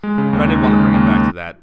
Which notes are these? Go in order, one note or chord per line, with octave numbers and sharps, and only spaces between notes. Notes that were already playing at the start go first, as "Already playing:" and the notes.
G#3
C#3
D#2
D#4
G#3
C#3
D#2
D#4